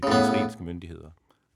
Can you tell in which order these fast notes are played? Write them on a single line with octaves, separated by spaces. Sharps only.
C#3 A2 B3